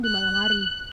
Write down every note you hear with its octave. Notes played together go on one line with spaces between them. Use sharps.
F#6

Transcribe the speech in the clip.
di malam hari